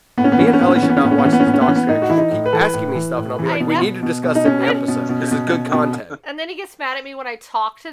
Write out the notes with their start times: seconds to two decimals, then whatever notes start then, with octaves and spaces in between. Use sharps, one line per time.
0.18 A2 B3
0.24 C#4
0.32 B3
0.39 E3 C#4
0.47 B3
0.53 C#4
0.60 A2 B3
0.68 C#4
0.75 B3
0.82 E3 C#4
0.90 B3
0.97 C#4
1.03 A2 B3
1.11 C#4
1.18 B3
1.24 E3 C#4
1.33 B3
1.40 C#4
1.46 A2 B3
1.54 C#4
1.61 B3
1.67 E3 C#4
1.76 B3
1.88 A2 D#4
2.02 F#4
2.10 E3 E4
2.18 D#4
2.31 A2
2.46 B4
2.53 E3 A4
2.60 B4
2.74 A2
2.95 E3
3.17 A2
3.39 E3
3.60 B2
3.81 B2
4.03 B2
4.24 B2
4.35 D#4
4.45 B2 C#4
4.66 B2
4.88 B2
5.09 B2
5.31 B2
5.52 B2
5.73 B2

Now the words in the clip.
me and Ellie should not watch these docs together because she'll keep asking me stuff, and I'll be like, "We need to discuss it in the episode. This is good content." And then he gets mad at me when I talk to